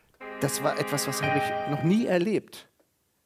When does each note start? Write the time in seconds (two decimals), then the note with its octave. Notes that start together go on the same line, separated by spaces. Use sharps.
0.21 G#3 C4 G4
1.23 D#5 G5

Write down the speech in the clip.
Das war etwas, was habe ich noch nie erlebt.